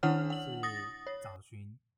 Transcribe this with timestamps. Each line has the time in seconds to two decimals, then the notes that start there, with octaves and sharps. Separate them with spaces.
0.03 D#3 D4 E4 C#5 F#5 F6
0.30 F#5 F#7
0.63 D#6 A6 A#6
1.07 C#5